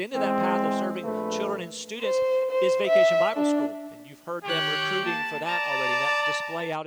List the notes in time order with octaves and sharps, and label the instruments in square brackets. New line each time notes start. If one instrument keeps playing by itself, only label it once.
[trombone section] E2 G#3 C4
A#1 A3 B4
[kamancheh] C5
C5
E5
D4
[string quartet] D#3 C#5 F#6 [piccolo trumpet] G4
[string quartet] A#3 A5
[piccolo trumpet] D5 [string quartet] A5 A#5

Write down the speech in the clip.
into that path of serving children and students is Vacation Bible School. And you've heard them recruiting for that already, and that display out